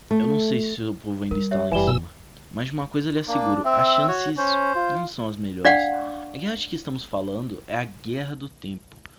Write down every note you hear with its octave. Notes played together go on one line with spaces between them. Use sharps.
A3
G3 A#4
G4 C#5 E5
F#1 E3 G3 G#5 E7 G7
B2 E6
A#3 D4
C4 E5
F#4 C#5
C#4 C5
F4
D4 D5 F5 F#5